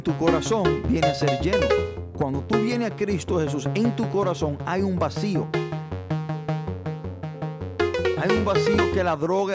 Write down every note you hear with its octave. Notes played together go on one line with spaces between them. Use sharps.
C#3
D#2 C#4 F4
C#3
D#2 F4 G#4
D#2
C#3 C#5 F5
C#3
C#5 F5
D#2
B4
D#2 C#5
G#4 B4
F2
F2
F2
F2
C#3 F4 G#4
C#3
C#3
F2
F2
C#3
C#3
C#3
C#3
C#3
F2
C#3
F#2
F#2
D#3
D#3
D#3 F4 G#4
D#3
F#2
D#3
D#3
D#3
F#2
D#3
F#2
D#3
D#3
F#2
F2 F4 G#4
F2 B4
F#4 A#4
D#3
F#4 A#4
F2
D#3 G#4
A#4
F2 F4 G#4
F2